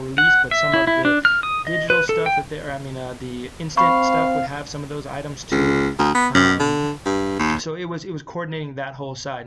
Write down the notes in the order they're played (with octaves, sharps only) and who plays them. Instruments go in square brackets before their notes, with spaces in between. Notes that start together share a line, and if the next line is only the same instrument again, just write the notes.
[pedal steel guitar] F#5
E5
E4
E4
D4
F6
D#6
D#5
B4
A4
G5
[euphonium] C4 [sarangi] F5 [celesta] B5 C#6
[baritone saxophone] C#2
D2
B3
F#2
D3
G2
D#2